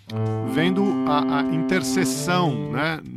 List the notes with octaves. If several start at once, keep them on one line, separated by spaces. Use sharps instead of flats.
A2
C3
C3
C3
D3